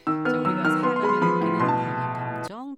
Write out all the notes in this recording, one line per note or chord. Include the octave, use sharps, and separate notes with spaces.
D#3 E6
B3 F6
F#3 E6
D#3 F6
B3 C6
C6
G#3 B5
C6
F3 B5
A2
B2 C6
A5